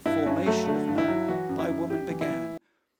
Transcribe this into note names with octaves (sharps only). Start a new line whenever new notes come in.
G2 E4
G2 C#4
F#3 A3
D3 A3
G2
E4
F#3
E3 F#4
F#2
E4
F#2
F#2 G4
E3
E4
E3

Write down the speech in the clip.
formation of man by woman began,